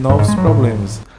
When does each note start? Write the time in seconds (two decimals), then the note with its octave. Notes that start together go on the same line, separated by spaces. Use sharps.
0.10 G2
0.19 G#2
0.28 G#3
0.38 F#3
0.47 A2